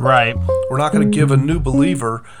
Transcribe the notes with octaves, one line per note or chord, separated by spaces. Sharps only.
C#5
F2
C5
G#3
C#3
G1
C#4